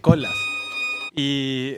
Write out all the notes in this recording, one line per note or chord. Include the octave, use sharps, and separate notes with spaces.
D#6
D#6